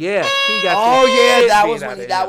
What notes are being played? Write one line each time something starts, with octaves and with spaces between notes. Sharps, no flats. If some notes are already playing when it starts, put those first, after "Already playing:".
C#5
C5